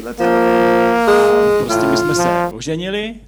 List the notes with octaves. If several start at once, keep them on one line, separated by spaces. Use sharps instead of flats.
F3 A#3
G#3
A2 F4
F3